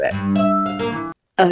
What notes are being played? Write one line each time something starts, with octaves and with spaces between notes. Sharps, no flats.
G2
E5
F5
A#3
E3